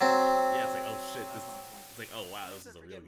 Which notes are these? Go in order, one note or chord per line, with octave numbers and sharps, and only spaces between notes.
F#3 C4